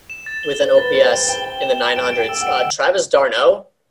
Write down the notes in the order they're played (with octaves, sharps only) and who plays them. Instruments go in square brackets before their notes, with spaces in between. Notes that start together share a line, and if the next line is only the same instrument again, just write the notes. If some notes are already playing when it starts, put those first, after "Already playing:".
[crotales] E7
A6
G7
[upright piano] C5 [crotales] E7
[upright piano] B4 [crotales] A6
[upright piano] C5 [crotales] A6
[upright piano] G5 [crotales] A6
[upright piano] G5 [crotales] G7
[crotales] G7
E7
G7
[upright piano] G5 [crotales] D7
[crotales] D7
[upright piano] G5
[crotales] E6
[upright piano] F#5
[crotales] D7